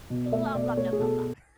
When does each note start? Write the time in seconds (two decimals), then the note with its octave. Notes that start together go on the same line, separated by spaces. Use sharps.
0.10 B2
0.26 D5
0.32 A3 E5
0.54 B2 D5
0.77 A3 C#5
0.93 G#4
0.99 B2 A4